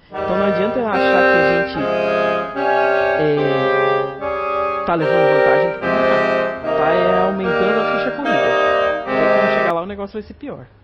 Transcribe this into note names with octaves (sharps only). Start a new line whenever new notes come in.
G#2 D#3 G3
A#2 G3 C4
C3 F3 G#3 C#4 G#4
C3 G3 C#4
C#3 G#3 C4 G4
G3 C#4 G#4
G3 C4 G4 A#4
C3 F3 G#3 C4 G4
C3 D#3 A#3 D#4 A#4
D#3 G3 A#3
C3 G3 A#3 D#4
C3 D#3 G#3 C4 G4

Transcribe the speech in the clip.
Então não adianta achar que a gente é, tá levando vantagem porque não tá. Tá é aumentando a ficha corrida. Porque aí quando chegar lá o negócio vai ser pior.